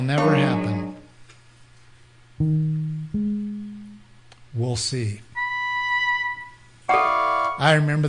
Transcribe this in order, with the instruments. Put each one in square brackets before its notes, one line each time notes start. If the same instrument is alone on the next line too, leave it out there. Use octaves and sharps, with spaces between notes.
[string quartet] F#3 G#3 [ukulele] D4 [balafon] D#4 A#4 F5 [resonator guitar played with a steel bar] C#5
[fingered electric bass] D#3
G#3
[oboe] B5
[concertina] E4 D5 F5 [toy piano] A4 F#5 [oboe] C#6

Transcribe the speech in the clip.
never happen. We'll see. I remember